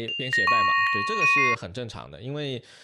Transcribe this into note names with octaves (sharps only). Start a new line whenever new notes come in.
F7
A#6
C#6
A#6
D#7
C7